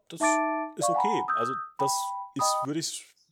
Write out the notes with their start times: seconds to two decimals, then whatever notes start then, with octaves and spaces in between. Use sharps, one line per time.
0.20 D#4 E5 A5 D6 A6 D7
0.81 D5 F5 C#6
0.94 F#5 G#5 A#5 B5
1.28 D#6 E6 G6
1.79 G5 B5
2.39 D#5 G5 B5 D#6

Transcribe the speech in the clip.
das ist okay. Also das ist, würde ich